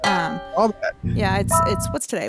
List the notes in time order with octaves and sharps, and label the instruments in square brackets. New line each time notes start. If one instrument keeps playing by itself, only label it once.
[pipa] C#4 G4
[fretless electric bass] G#1 F2 A#2
[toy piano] E5 B5 E6